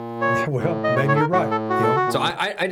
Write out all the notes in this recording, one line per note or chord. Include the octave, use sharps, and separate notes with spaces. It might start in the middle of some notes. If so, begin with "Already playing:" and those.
Already playing: A#2
C#5
A2
D#5
C#5
C#5
A4
A#4
A2 F#4
A4
F#4
A4
F#4
A#2